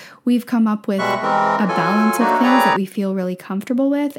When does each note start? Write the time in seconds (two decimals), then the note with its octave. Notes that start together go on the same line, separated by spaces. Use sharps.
0.99 B2 G3 G#3 E5 C#6 F#6
1.23 E3 G#3 C4 A#4
1.68 F#3 F4 A4 G#5
2.20 F#3 A3 A#3 D4 D#4 F#4
2.43 C4 G#4 B4 C#5 D5 A#5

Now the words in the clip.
We've come up with a balance of things that we feel really comfortable with.